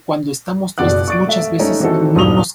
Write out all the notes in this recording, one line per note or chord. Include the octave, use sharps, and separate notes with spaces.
F#1 B2 D5 F#5 F#6
C#6 A6 D7
A3 E5
A3 C#4 D#4 A#5
D#3 E3 C4 D#4 F#4 A4
D#1 G2 G3 D#6 F7 G7